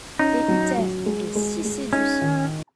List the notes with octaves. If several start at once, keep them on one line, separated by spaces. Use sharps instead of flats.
C#4 D#4
F#3
F#3
G#3
G#3
G#3
C#4 D#4
D#3